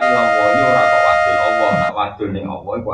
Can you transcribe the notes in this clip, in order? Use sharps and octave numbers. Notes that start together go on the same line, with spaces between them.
D#5 F5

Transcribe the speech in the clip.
ilallah yo ora kok wadul Allah, nak wadul ning Allah iku